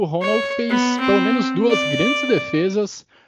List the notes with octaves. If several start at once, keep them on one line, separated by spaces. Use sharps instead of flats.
C#5
B3
C4
D5